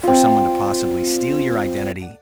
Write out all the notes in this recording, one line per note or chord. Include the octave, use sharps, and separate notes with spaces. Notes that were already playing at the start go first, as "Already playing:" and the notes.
C4 F4